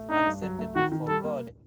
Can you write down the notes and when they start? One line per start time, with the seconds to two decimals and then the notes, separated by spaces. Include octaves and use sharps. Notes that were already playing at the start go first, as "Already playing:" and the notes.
Already playing: A3
0.10 D4 D#4
0.26 G2
0.42 F#3
0.59 A3
0.76 D#3 F#4
0.92 D#3
1.08 G3 A4
1.24 A#3